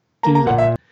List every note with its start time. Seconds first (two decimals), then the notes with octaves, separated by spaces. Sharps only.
0.23 A#3 A#5
0.35 A#5
0.47 A#2 F#5
0.58 E5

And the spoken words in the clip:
do that?